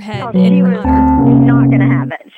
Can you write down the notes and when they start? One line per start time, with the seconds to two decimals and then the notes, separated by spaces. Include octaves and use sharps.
0.14 B2
0.34 F#3 B4
0.84 D2 C4 A5
1.18 C3 A#3 B3 C#4